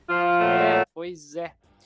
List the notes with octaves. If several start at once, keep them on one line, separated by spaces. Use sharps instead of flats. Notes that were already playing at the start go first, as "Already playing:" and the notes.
F3 F4
A#2 F#3 A3